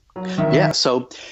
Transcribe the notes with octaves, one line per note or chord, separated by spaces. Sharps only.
F#3
D#3 E5
E5